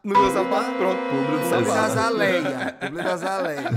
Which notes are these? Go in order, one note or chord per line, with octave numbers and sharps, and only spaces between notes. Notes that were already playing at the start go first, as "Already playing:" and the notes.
A#3 C4 B4 B5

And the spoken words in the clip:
No meu publi sapato, da- pronto, público do Publi da sapato. Zaleia. Publi da Zaleia.